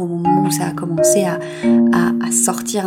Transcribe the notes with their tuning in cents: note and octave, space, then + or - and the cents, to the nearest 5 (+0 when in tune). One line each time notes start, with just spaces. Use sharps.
D#3 +0 D4 +0 G#5 +0
F4 +15 D#5 +0
A#3 +10 F4 +0 D5 +0